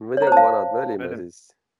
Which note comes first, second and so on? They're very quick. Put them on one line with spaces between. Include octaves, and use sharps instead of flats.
C#5 A#5 C5 A5 F5